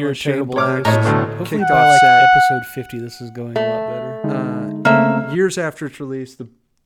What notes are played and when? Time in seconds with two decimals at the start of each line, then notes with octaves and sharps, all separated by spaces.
0.56 C#5 D6 F6
0.85 A2 C#5 D#5 A#5
1.05 D2 B2 A3
1.62 F#5
3.56 A3
4.24 D3 G#3 D#4
4.85 C#3 A3 A#3 C4 E5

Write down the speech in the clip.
You're a Shane terrible Black host. was Hopefully, by like set. episode fifty, this is going a lot better. uh, years after its release, the